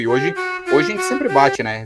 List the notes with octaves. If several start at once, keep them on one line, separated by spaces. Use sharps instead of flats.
G4
F#4
F4
F#4
G4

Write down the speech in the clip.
E hoje, hoje a gente sempre bate, né?